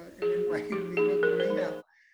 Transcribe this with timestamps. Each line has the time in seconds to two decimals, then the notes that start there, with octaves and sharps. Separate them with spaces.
0.22 F3 G#4
0.47 A#3 D#4
0.72 F3 G4
0.97 A#3 D#4 G#4
1.23 F3 A#4
1.40 C5
1.48 A#3 D#4
1.57 C#5